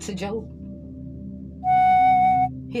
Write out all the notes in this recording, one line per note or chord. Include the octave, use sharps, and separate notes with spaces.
F#5